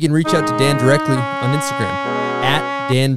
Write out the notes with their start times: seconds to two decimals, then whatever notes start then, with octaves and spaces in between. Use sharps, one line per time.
0.24 G#2 D#3 G#3 D#4
1.13 C#4
2.02 B2 G#3